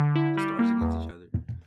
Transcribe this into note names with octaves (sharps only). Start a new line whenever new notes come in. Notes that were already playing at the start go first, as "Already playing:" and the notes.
Already playing: D3
E4
G3
A#3
E2